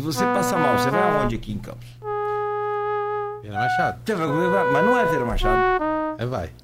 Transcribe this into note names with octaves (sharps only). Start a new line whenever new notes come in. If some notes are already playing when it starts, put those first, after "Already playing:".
B3
B3
G#3
G#4
F#5
B4
F#4
D#4